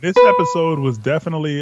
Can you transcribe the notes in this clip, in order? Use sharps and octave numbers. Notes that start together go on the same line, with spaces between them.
B4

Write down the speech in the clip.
this episode was definitely